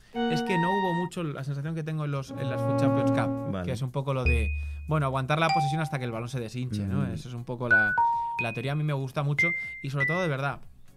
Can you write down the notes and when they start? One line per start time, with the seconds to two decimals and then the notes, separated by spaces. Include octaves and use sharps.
0.14 A#3 F#5
0.48 A#5
2.31 A#2 C#4
4.25 D2 D#7
5.49 G5
7.71 F#6
7.98 A#5
8.39 D#7
9.39 C7
10.00 B6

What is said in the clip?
es que no hubo mucho la sensación que tengo en los en las Food Champions Cup, Vale. que es un poco lo de, bueno, aguantar la posesión hasta que el balón se deshinche, ¿no? Eso es un poco la, la teoría, a mí me gusta mucho y sobre todo, de verdad,